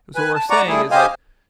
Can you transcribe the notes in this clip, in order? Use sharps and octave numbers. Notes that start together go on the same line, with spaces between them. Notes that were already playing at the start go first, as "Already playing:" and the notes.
B4 G#5
A5
D5 F#5 A#5 C#6 D6
G3 A3 E4 G#4
G4 C5 D#5 F5 G#5